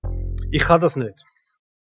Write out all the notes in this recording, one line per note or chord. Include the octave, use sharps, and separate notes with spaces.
F1